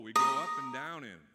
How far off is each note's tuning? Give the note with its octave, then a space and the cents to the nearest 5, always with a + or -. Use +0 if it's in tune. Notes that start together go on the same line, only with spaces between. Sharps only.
A#5 +0 D#6 +0